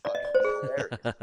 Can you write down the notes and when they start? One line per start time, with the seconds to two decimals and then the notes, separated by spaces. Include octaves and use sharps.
0.05 D5
0.15 D#5
0.25 D5
0.35 C5
0.45 G#4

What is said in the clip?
Fucking be hilarious.